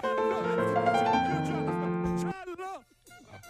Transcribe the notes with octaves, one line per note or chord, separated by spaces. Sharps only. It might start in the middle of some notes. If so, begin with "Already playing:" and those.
A3 C5
A3 A4
A4
F3 A#4
A2 C5
A#3 F5
F5
A2 G5
A5
F2 G5
D#3
A3
F3
F3
F3